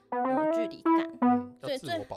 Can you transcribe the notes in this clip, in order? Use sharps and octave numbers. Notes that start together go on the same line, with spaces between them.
B3
C4
D#4
E4
E4
B3